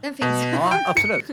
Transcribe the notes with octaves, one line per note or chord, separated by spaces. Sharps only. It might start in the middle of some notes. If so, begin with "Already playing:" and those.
B2
G5
C#7